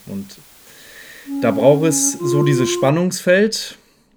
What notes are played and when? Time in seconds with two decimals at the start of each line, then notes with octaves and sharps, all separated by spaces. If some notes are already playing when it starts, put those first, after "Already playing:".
1.26 C#4
2.18 F4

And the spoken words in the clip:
Und da braucht es so dieses Spannungsfeld.